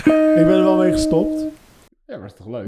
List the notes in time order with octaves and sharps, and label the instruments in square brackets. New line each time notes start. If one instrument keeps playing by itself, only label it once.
[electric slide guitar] D#4 D#5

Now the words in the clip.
Ik ben er wel mee gestopt. Ja, is toch leuk?